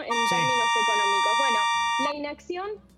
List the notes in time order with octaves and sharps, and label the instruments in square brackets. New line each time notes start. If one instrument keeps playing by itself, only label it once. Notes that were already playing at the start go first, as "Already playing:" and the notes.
[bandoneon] A#5 D6